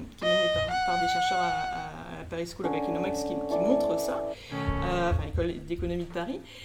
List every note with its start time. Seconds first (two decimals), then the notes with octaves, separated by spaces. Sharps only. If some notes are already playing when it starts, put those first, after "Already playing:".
0.23 D#5
0.71 F#5
2.64 D3 C#4
3.50 E3 A4 D5
4.50 B2 D#3 A3 C#4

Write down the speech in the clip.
qui est menée par, des chercheurs à, Paris School of Economics qui, qui montre ça, euh, enfin l'école d'économie de Paris,